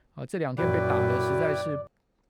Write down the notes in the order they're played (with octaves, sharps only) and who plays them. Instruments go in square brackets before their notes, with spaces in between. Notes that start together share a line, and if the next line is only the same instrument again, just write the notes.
[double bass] F#2 A#2 [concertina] E4 B4 G5 [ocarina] F#4 [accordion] D5